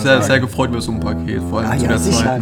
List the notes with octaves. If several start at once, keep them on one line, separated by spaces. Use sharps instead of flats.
G2
E2
E2
F2
E2